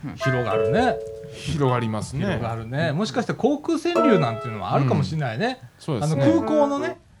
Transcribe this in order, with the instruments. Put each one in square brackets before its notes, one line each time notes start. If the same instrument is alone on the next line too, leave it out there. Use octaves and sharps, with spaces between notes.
[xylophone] E5 C6 D#6 G6 A6 C7
A4 A#4 C#5 E5 B5 E7
A5 D#6
[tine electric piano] A#3 A#4 C#5 [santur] E5
[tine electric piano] G#4
[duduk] C#4
A3
B2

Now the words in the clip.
広がるね。広がりますね。広がるね。もしかしたら航空川柳なんていうのもあるかもしれないね。そうですね。あの空港のね、